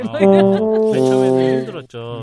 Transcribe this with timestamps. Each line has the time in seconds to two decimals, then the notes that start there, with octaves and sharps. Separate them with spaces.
0.20 G3
0.58 A3
0.94 C3